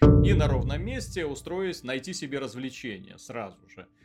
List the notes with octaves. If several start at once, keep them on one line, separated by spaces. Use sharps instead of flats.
F1 A#1 F#2 D3